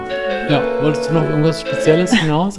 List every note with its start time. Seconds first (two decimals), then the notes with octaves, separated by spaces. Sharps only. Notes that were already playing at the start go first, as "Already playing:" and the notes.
Already playing: A3 C#4 F#4
0.10 C#5
0.30 C5
0.48 A#3 C#4 E4 A4 B4
1.07 A3 C#4 E4
1.65 A3 C#4 E4 C5
1.85 E5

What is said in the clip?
ja, wolltest du noch irgendwas Spezielles hinaus?